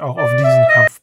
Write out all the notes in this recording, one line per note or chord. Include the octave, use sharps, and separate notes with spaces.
D5
E5
D#5